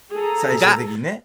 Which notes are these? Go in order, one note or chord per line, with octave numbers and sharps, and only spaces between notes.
G#4 A4 A#5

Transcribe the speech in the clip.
最終的にね。